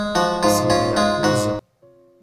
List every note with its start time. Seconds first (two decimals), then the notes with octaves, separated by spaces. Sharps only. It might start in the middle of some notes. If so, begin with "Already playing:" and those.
Already playing: G#3
0.15 F3 F#4
0.43 G#2 F4
0.70 C#4 F4
0.97 G#3 F4
1.23 G#2 F#4